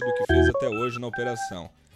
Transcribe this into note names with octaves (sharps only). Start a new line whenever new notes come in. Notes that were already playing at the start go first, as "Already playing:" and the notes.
B4 G#5
E2 E4 F#4 G#5 G6
C#5
E6
G5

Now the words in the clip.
do que fez até hoje na operação?